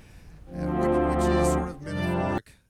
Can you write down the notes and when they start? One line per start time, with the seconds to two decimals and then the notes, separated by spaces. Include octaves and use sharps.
0.49 D2 D3 F3 C4
1.17 D5
1.84 F2 C3 G3 D4 D5